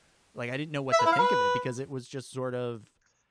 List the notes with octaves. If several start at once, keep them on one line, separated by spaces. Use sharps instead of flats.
E5
B4
E4
F5
B4